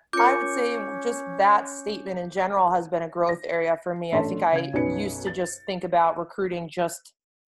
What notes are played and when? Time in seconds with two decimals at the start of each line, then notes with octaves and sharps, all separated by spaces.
0.13 C#4 F4 A#4 D6 G6 C#7
3.29 A#6
4.13 A1 A3 D4 C#5 A5 C6
4.52 C#3 G#6
4.73 B1 F#2 C#4 D#4 B4 C#7
5.27 A6